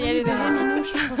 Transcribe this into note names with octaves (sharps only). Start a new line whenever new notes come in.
A#4
G#4
E4
G4